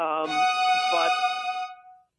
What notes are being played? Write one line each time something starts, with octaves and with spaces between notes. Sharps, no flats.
F#5 D#6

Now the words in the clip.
Um, but